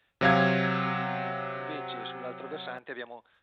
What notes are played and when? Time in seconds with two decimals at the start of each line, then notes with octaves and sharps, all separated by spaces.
0.21 C3 F#3 F5 G#6